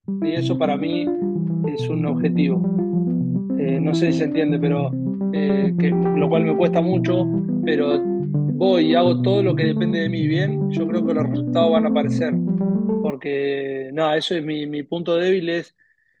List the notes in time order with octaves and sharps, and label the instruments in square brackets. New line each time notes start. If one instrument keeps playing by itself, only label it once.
[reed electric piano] G3
E4
C3
C4
G3
D4
D4
F4
G3
E3
E3
A4
B2
E3
B3
F3
F3
G3
G3
F4
F3
B3
C3
G3
C4
E3
E3
E4
C4
D4
D4
E3
E3
C3
C4
G3
G3
G3
G3
F3
F3
G4
G4
E3
A3
G4
F3
E4
B2
E4
E3
G3
B3
F4
C4
F4
G3
D3
D3
B3
B3
G4
B3
B2
B2
E4
D3
A3
A3
G3
B2
D3
D3
G4
G3
E4
A3
C4
B2
D4
B3
A3
A3
C4
B2
B3
F3
G3
G3
A3
A4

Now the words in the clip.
Y eso para mí es un objetivo. Eh, no sé si se entiende, pero eh, que, lo cual me cuesta mucho, pero voy y hago todo lo que depende de mí bien, yo creo que los resultados van a aparecer, porque nada, eso es mi, mi punto débil, es,